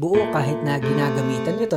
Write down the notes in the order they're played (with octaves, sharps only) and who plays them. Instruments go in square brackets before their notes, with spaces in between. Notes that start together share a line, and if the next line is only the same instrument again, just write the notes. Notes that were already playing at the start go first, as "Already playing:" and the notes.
[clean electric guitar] A#2 A3
[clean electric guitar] C3 [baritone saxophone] A3